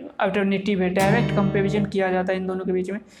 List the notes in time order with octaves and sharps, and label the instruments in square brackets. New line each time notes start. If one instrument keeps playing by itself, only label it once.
[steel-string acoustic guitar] D2 D#3 G3 A4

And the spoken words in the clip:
अल्टरनेटिव है डायरेक्ट कंपेरिजन किया जाता है इन दोनों के बीच में।